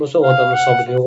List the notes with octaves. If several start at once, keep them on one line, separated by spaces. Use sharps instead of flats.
F5
F#5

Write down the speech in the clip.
bo'lsa u odamni hisobida yo'q